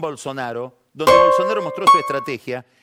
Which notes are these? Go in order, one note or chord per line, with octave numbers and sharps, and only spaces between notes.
C5 D5 C6 C#6
C#6